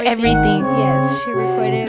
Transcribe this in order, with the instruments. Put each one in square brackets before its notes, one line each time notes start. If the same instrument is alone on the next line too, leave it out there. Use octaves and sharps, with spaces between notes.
[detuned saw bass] G#1 [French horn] D#3 [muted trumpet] F#5
[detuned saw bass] C#3 [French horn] C4 [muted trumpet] C#5
[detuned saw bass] C3 [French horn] F#4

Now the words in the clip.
everything. Yes, she recorded